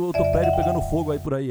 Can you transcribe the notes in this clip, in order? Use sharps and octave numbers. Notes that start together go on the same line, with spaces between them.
F2 C#3 F#3 D5 E5
D5 E5
D#5 F5
E5 F#5
F5 G5
E5 F#5